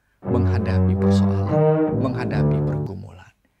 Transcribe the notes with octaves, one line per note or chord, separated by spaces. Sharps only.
F#2
F#2
G2
D#3
A1
D2